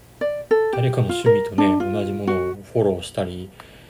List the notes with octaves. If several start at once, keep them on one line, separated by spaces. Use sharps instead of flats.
D5
A4
G4
F4
A#4
D4
F4
F#4